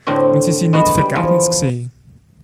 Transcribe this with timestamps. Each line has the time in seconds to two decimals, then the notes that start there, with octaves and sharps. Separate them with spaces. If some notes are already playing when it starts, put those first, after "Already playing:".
0.07 A2 D3 C4 F#4
0.73 G#3 B3 F#4
0.98 G3
1.15 E2 F3